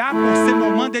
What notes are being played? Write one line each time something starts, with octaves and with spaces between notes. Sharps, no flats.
A3 E4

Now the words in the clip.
a pour ces moments de